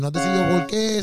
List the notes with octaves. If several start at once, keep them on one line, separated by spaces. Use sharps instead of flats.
C#3 C#5 F5 F#5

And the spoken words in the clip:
no has decidido por qué,